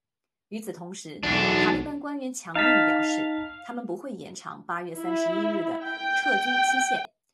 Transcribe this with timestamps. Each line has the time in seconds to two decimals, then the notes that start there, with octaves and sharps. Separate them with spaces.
1.23 B1 E2 D4
2.55 D#4 F5 A5 B6
4.96 E4
5.84 G5